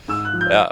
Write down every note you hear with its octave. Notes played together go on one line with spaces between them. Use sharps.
G#2 E6
F#6
F3
G6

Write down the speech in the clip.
Yeah.